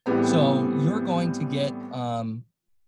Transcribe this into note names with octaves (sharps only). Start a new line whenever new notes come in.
A2 E3 G3 B3 C4